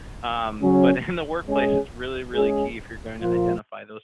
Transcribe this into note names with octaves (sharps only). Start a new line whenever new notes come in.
C#3 F#3 C#4
G#3 C#4 G#4
G#3 C#4 G#4
A#2 F3 A#3 F4